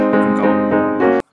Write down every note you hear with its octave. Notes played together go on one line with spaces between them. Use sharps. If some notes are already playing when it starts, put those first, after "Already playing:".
Already playing: G#3 C4 D#4
G#3 C4 D#4
G#3 C4 D#4
G#3 C4 D#4
A#3 C#4 F#4